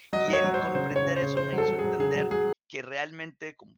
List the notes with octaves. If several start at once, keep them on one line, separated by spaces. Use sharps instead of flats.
F#3 D#5
F#3
C#5
F#3
C5
F#3
C#3 C5
C#3
C#5
C#3
C5
C#3
C#3 C5
F#3
A4
F#3
G#4
F#3
C#3 G#4
F#3
F#3 G#4